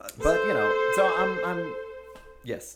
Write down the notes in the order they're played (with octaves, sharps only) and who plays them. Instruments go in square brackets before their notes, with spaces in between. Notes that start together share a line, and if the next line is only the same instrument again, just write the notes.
[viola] A4 C5